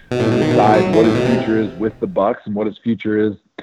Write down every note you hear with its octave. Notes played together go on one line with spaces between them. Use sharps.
B2
A2
B2
D#3
B2
A2
F#3
E3
A2
B2
C3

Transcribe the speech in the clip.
to decide what his future is with the Bucks and what his future is